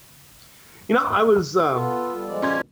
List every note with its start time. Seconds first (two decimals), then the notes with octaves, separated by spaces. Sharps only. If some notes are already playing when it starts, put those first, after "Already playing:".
1.73 B3 F4 A4
2.13 G3
2.27 F3 G#3 D5
2.42 C#4 C6 G#6